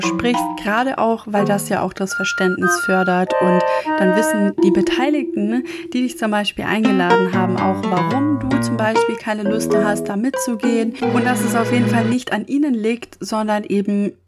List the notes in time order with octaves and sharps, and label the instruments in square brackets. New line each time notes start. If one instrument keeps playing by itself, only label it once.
[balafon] F3 F#3 E4
D#4 F5 G5 A#5 B5
D#3 A#3 G#4
[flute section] F6
F4 D#6 G6
F6
C5 D5 D#5 A5
D#4 D#5 A#5
[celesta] E4 F4
[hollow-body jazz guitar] C4
A#4
A#2
G2
A3
E3
A2
A#2
A#4
[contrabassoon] E2 [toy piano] C#5
[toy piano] G#4 E5
[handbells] C5 B5
C4 C#4 B4
[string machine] A#2 G#3 B4 [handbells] B3 A#4 G5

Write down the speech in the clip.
sprichst. Gerade auch, weil das ja auch das Verständnis fördert und dann wissen die Beteiligten, die dich zum Beispiel eingeladen haben, auch warum du zum Beispiel keine Lust hast, da mitzugehen und dass es auf jeden Fall nicht an ihnen liegt, sondern eben